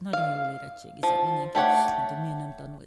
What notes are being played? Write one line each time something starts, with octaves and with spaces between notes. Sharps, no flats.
F5
F3
A3 G4 C#5 F#5